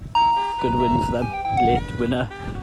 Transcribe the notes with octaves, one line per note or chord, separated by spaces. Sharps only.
A#5
G#5
G5
G5
F#5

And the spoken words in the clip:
Good win for them. Late winner